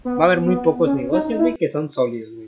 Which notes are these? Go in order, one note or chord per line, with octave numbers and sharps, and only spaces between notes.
B3
B3
C#4
D#4
E4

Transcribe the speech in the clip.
Va a haber muy pocos negocios, güey, que son sólidos, güey.